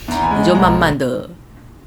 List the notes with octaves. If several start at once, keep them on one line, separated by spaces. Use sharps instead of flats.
E2 A#5
G#5 B5
G#3
B1 F#5 A#5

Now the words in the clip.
你就慢慢的